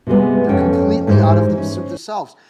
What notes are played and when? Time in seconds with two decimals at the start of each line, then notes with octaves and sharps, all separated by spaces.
0.07 C3 G3 G#3 B3
0.49 F2 C#4 G5
1.07 G#2 E3 G#3 G4 C5
1.58 C#4